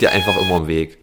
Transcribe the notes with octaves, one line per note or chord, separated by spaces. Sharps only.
G#5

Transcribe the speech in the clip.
dir einfach immer im Weg.